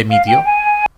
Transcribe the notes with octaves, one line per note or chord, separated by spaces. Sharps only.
F5
G5
G#5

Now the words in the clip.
emitió